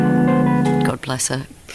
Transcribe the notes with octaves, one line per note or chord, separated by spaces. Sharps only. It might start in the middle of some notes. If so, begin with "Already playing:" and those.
Already playing: D2 D3 F3 G#3 B3
C5
B4
G#4